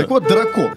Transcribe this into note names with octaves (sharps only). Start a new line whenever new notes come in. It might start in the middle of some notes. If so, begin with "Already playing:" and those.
A4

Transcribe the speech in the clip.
Так вот, дракол.